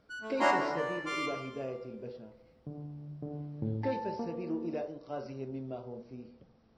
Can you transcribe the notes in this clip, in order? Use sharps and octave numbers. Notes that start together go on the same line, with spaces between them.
F#6
A3
C#4 D4 E4 F#4 A#5 C6
D3
D5
C6 D6 F6
D3
D3
A2
A5
A#3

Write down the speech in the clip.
كيف السبيل إلى هداية البشر؟ كيف السبيل إلى إنقاذهم مما هم فيه؟